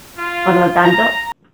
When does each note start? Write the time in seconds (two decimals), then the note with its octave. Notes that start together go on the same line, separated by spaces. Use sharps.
0.17 F4
0.82 A#5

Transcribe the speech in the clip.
Por lo tanto,